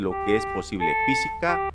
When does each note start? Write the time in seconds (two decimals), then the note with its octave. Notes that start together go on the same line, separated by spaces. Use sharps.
0.11 G4
0.81 A4
1.49 G4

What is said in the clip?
lo que es posible física,